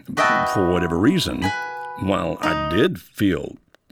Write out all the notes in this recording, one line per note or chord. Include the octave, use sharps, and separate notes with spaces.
F#4 B4 D#5 E5 G5 A5
B4 G#5 B5
D#4 D#5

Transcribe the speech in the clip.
for whatever reason, while I did feel